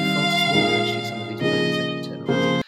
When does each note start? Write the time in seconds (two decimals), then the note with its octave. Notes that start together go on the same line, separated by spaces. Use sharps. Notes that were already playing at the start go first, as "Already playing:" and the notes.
Already playing: D#3 G3 C4 F5
0.53 A#2 G#3 D#4 A#4
1.41 C#3 F3 A#3 D#4 G#4 D#5
2.28 C#3 F3 A#3 F4 G#4 C5